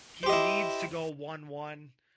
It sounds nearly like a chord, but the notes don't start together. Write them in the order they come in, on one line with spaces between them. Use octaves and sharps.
C5 G4 D#5 E4